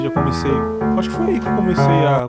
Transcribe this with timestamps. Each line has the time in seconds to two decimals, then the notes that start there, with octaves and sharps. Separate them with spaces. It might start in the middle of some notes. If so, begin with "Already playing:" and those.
Already playing: E4
0.16 E2
0.49 A3
0.81 D2
1.14 D2
1.46 D2
1.77 C#3